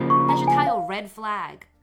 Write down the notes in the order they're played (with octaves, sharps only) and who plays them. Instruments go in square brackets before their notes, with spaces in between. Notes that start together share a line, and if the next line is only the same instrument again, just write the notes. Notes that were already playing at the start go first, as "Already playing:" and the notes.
Already playing: [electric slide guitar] C#3 F3 A#3
[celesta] C#6
A#5
G#5
F5